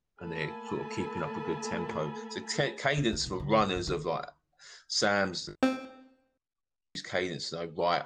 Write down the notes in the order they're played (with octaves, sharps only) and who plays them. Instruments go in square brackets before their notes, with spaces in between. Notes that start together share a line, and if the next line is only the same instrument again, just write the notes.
[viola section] A3 A#3 A4 G#5 A5 B5
[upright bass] D#3
D#2
A#2
D3
A2
G2
D#3
[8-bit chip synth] C4